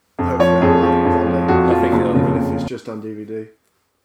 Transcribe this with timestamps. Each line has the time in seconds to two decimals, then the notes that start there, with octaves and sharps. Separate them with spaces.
0.19 F2
0.39 F3 C#5
0.62 F2 G#4
0.83 F3
1.05 F2
1.26 F3
1.48 F2 F#4
1.70 F3 F4
1.92 F#1
2.13 F2 C#3
2.35 F#1